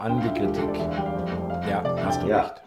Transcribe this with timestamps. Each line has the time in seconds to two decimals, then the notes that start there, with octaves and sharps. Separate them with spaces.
0.09 D2 G5
0.18 F5
0.27 D2 E5
0.35 F4
0.44 E1 G4
0.56 A4
0.62 D2
0.68 D5
0.79 E2 E5
0.88 F5
0.97 G3 G5
1.06 F5
1.15 F2
1.32 F1
1.50 F2 F5
1.67 F1
1.85 C3 D5
1.97 E5
2.03 D2
2.09 G5